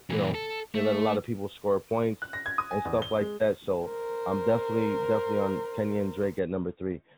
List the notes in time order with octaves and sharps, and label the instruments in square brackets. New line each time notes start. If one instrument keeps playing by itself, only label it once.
[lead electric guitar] A#2 E3
A4
A3
[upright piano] F#6
A#6
G#6
D#6
G#5
E2
G7
G#3
[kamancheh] A#4 C5